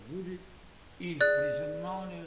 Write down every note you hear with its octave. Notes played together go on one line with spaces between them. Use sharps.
G#4 D5 F#6